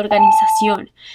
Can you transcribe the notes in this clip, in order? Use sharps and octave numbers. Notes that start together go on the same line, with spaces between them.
G#5
A5
G#5